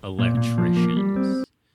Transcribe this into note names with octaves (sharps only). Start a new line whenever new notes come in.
A#2
A#2
F3
A#3
G3
C4